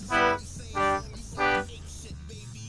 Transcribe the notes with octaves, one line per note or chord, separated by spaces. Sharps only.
G3 B3 E4 B4
G3 D4 G4 D5
B3 D4 G4 B4